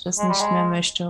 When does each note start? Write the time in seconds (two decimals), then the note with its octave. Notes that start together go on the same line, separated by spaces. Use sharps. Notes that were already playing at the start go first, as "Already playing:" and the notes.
0.18 G#3
0.29 G3
0.40 G#3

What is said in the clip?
das nicht mehr möchte.